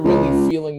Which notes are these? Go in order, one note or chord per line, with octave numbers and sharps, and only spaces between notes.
C#2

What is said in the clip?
really feeling